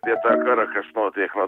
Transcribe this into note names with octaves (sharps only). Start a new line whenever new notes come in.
F#5
E5
A#3 D#4 F#4 D#5